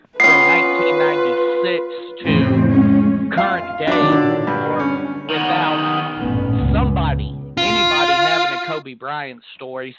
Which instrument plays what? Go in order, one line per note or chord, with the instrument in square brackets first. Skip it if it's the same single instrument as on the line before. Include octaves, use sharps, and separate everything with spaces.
[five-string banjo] B3 C#4 [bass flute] F4 [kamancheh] B4 [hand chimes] C7
[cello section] F2 A2 C#3 E3 C4
G#3 C#4
[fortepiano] F4 F5
[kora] F#3 E5 G5 [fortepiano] D4 D5
[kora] A#2 D3
[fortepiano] G2 [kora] B4
[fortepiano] C#4
[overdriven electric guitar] D#3 B3
[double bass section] A1 G2 A#2 B3 C#4
C#2
[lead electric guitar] F4